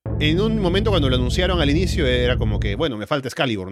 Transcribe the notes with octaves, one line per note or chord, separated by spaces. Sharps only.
G#1 C#2 A2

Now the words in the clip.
en un momento cuando lo anunciaron al inicio era como que, bueno, me falta Excalibur,